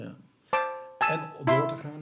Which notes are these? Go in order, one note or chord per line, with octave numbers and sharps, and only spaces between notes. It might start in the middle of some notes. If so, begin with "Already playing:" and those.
C5 A5 D6
G#5 A5 E6
E4 E5 C6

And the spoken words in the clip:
Ja. En door te gaan